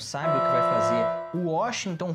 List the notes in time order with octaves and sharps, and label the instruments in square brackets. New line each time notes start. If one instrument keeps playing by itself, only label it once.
[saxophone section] F3 B4 D5 E5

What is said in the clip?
sabe o que vai fazer. O Washington